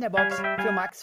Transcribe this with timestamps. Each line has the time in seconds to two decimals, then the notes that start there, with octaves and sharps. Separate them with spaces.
0.17 G3 F5 G#5
0.31 C#5 F5
0.38 G3
0.44 E5 G5
0.58 G3 F5 G#5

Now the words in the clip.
der Box für Max